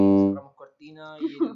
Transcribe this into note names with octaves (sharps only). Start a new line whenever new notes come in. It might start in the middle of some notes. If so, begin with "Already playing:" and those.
Already playing: G2